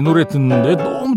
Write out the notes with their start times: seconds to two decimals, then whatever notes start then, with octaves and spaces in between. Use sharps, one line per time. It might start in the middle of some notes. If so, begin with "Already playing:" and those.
0.05 G3 G5
0.50 C#3 E3 B3 G5
0.78 C#4 A4